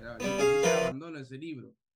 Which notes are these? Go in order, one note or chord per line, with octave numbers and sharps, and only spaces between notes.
G3 B3
C#4 G#4 F5
E3 F3 F4 A#4 B4